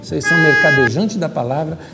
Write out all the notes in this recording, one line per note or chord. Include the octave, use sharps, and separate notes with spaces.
G#4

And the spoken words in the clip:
Vocês são mercadejantes da palavra.